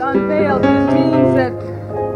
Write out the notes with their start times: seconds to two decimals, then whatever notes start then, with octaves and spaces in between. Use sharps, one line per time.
0.15 G3
0.39 G3
0.63 C#4
0.87 C3
1.13 C3